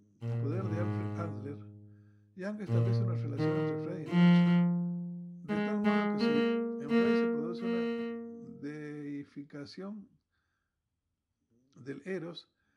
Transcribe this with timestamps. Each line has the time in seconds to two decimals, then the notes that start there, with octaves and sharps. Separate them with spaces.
0.22 A#2
0.57 G#2
2.68 A#2
3.38 D#3
4.09 F3
5.49 G#3
5.85 G#3
6.20 A#3
6.90 A#3
7.60 A#3